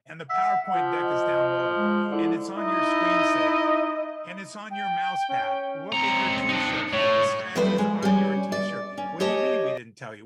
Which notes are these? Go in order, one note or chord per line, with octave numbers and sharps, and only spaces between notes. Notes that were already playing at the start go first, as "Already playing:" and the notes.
E5 F#5
F3
D#5
G#3
D3 E4
D#4 E4 D#5
G5
C#4
C#2 C4 A#5 C#7
D4 D#4
A2 C#5
F3 G3 A3 C4 B4 C5
G#3
G3 C#4
D5
C#4
G4 C#5 D#5 A5